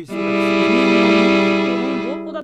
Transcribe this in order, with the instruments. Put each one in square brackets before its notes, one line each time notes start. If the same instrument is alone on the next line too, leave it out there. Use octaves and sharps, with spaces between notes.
[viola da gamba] G3 E4 G#4